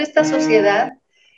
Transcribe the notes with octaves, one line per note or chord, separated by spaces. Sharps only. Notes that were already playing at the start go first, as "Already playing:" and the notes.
D#3 D#4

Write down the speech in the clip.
esta sociedad.